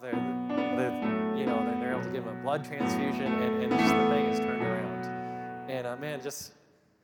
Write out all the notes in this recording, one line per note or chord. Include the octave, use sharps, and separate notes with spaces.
B2 F#3 B3
D4
B3
A2 F#3 A3
B3
B2 F#3
A2 F#3 B3
A3
A2 E3 B3
A3
B3
B2 F#3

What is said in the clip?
The, the, you know, they're able to give him a blood transfusion, and, and it's just the thing is turned around. And uh, man, just